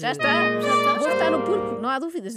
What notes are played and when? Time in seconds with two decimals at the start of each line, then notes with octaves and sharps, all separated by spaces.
0.21 A#2 G#3 D#5
0.63 D5
1.05 G#2 G3 A#3 C5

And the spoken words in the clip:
Já está. Já está. Vou Já- votar no PURP, não há dúvidas.